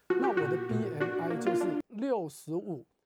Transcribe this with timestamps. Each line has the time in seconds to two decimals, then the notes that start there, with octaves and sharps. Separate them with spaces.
0.10 F3 F#4
0.24 G4
0.37 A#2 F#4
0.71 A#2
1.00 D4 F#4
1.30 A#3
1.46 F4
1.61 D4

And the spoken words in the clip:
那我的 BMI 就是六十五